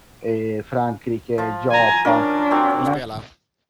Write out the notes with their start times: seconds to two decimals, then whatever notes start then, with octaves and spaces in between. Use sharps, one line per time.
1.38 F3 F4
1.71 G#5 A#5
2.05 C#4 D4 A#4
2.51 A#3 C4 F#4